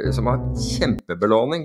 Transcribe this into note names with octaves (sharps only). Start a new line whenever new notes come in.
C2 C3
B1 B2
A1 A2